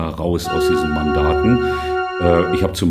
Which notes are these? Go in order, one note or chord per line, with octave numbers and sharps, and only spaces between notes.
F#4 F6